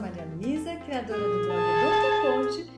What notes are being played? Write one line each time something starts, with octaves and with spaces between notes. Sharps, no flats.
G#4
A5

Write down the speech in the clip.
Maria Luísa, criadora do blog Odonto Coach